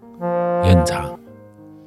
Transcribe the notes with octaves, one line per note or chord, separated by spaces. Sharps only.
F3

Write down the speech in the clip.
也很长，